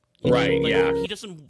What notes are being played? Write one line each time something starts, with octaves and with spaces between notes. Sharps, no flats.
C#2 C#3 F3 B4
A#4
A#4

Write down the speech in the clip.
And Right, he, like, yeah. He doesn't.